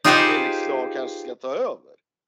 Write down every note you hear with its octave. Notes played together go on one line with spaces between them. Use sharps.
D#4 F4 G4 G#4 B4 C5